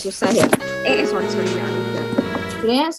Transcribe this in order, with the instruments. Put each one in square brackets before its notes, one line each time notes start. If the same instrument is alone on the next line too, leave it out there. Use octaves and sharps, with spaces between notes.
[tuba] C2 [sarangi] C#5
[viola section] G#3 F#4 [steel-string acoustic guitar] E4 G#4 A4
[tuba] A#2 [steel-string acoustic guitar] A4 [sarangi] A#4
[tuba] A1 [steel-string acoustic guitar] F#2 [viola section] E4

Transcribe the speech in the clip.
susah ya. Eh, eh sorry sorry ya Allah jatuh. Sebenarnya